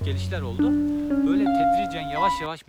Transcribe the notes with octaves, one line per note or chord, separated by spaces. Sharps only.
F#2
D4
C#4
F5
B5